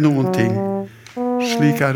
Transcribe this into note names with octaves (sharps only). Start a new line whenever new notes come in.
F#3
G3
B3
A#3